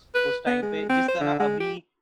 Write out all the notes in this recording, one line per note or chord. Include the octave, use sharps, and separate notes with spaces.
B4
B3
G#3
C4
C5
D3
G#3
G4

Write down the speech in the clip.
उस टाइम पे जिस तरह अभी